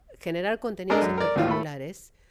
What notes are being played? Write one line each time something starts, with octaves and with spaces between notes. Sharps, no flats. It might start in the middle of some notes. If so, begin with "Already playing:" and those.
G#3 D4 A4 A#4 D5 D#5
F#2
A#4 D5
D#2 A2 E3 F4
A3 B5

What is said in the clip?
generar contenidos espectaculares,